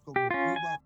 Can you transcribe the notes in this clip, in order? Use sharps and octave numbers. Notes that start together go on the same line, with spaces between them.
G4
C#4 F4
G#5